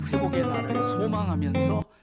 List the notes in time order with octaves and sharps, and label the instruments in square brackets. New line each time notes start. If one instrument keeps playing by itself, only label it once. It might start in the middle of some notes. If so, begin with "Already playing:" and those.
Already playing: [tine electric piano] F2 D3 D#3 A3
[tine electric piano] D3 [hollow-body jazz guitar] C#4
[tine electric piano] A2 [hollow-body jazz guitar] C4
[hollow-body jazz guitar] B3
[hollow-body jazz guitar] A#3 [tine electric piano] D4
[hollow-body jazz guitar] A#3
[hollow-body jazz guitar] B3 [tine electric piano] D4
[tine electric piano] F3
F#2
A3
[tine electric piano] D#3 [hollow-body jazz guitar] C4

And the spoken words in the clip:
회복의 날을 소망하면서